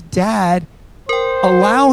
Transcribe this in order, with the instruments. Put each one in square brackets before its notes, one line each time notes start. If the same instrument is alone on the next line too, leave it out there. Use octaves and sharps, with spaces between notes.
[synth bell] A#4 G5 [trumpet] C5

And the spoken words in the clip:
dad, allow